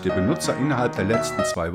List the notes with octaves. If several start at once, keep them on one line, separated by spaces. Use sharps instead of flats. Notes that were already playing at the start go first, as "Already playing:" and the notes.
Already playing: F#2
D#2 D#5
D#2
D#3
D#3
D#3
D#2
B2 E5
D#5